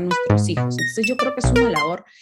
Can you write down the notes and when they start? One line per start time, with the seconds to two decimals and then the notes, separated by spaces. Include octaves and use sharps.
0.11 B4
0.30 G#2
0.57 B2
0.79 A#6
1.04 E7
1.19 D5
1.44 B1
1.56 A#4
1.76 C6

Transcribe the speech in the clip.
nuestros hijos. Entonces yo creo que es una labor